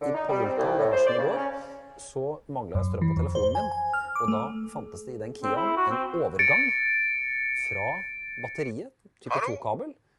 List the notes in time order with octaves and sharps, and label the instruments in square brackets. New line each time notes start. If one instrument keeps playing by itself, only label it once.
[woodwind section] D3
D#4
G3
C4
C2
A2
C5
D5
C#3
C#4
[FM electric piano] F#2
E3
F2
C5
G#5
G#5
F6
D6
A3
[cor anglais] C4
E4
F#4
C4
[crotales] A6 C#7 D7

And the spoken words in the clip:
I, på Vulkan, garasjen i går, så mangla jeg strøm på telefonen min. Og da fantes det i den Kiaen en overgang fra batteriet, type 2-kabel,